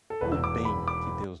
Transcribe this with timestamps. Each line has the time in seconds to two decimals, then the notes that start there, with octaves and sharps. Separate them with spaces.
0.10 A4
0.21 E1 E2 E3 B4
0.32 E6
0.44 D6
0.65 B5
0.88 D6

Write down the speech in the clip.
o bem que Deus